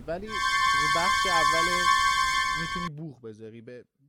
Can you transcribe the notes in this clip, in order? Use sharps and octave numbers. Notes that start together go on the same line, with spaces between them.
C6 C#6 G6 A6